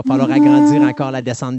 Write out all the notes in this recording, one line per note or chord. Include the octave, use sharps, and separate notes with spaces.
C4
C#4
B3
D#4
D4